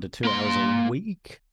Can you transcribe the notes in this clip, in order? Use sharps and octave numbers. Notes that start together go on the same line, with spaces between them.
A#3 C6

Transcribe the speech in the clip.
to two hours a week.